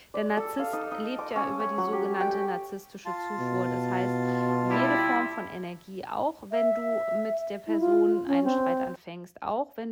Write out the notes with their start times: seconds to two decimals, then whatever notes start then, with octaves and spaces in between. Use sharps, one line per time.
0.14 D5
0.37 A4
0.59 F5
0.73 D#4
0.91 D#4
1.19 D6
1.36 C#4
1.60 C#4
1.78 F#3
1.93 G4
2.20 G5
3.05 F4 A5
3.39 B2
4.70 G3 E4
6.52 E5
7.67 E4
7.80 F4
8.27 C#4
8.45 C4